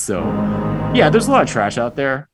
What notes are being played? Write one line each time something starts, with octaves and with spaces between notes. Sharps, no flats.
A1 G#2 D#3 G#3 B3 C4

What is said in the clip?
So yeah, there's a lot of trash out there.